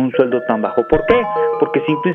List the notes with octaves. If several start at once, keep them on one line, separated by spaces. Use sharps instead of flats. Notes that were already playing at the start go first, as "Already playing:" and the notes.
B4
D#5
E6
D#5
C6
G#5
A#4
A4
B5